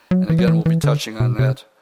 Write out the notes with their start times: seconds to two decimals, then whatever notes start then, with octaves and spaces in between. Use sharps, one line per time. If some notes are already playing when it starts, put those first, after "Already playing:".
0.11 F#3
0.30 E3
0.39 F#3
0.48 E3
0.66 E3
0.84 D3
1.20 B2
1.39 C3